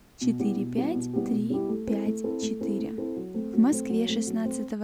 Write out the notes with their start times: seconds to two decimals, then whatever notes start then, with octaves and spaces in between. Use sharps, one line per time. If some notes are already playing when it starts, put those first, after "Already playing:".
0.21 B2
0.39 G3 B3 E4 G4
0.58 B2
0.76 G3 B3 E4 G4
0.95 B2
1.13 G3 B3 E4 G4
1.31 B2
1.50 G3 B3 E4 G4
1.69 A3
1.87 C4 E4 A4
2.05 A3
2.24 C4 E4 A4
2.42 A3
2.61 C4 E4 A4
2.79 A3
2.98 C4 E4 A4
3.16 F#3
3.34 A3 C4
3.53 F#3
3.71 A3 C4
3.90 F#3
4.08 A3 C4
4.27 F#3
4.45 A3 C4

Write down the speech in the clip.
45354. В Москве 16